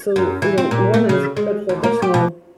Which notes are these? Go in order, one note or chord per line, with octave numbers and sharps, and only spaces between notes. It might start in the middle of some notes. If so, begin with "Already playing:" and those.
F#2
E3
C4
A#2
A3
C#3
G#3
D#2
A#3
G4
B2